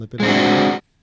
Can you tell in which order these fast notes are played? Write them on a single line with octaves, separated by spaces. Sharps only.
G#3 C4 D4 F#4